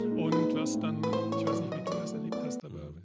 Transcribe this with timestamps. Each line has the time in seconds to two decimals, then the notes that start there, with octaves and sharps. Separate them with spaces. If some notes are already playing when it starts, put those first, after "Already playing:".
Already playing: A#2 G#3 A#4
0.12 D#4
0.32 D#4 B4
0.52 C4
0.73 A2
0.92 A2
1.03 B4
1.12 E3 C5
1.32 E3 C#5
1.47 C#5
1.52 F#3 D5
1.72 F#3 D#5
1.87 C#5
1.92 A3 D5
2.13 A3
2.32 B3 D5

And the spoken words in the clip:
ja? Und was dann, ich weiß nicht, wie du das erlebt hast, aber mhm.